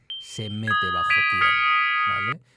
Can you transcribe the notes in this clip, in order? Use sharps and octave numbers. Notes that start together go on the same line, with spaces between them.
G7
D#6 G#6
G#6 B6 D7 D#7 F7
D#6 F6 G#6 B6 C#7 F7